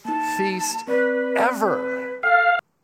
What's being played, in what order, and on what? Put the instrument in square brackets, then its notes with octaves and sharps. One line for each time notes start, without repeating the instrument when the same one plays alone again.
[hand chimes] A#3 D#4 [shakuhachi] A5
[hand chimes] C4 D5 F#6 [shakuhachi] B4
[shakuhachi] B4
[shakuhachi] A4 [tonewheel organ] F5 [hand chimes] G5